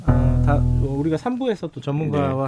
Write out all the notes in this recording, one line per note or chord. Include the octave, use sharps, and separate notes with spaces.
E1 B2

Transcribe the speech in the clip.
어, 다 우리가 3부에서 또 전문가와 네.